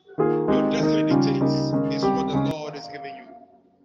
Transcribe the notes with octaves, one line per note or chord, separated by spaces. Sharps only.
D#3 A#3 F4 G#4
D#3 G#3 C4 G4
D#3 A#3 D#4
C#3 G3 C#4 F4
C#3 G3 A#3 D#4
D#3 G#3 C#4
G3 C4 G4
C#3 G#3 C#4